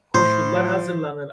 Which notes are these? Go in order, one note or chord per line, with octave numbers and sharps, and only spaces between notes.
A2 C5
F3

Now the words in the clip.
koşullar hazırlanır.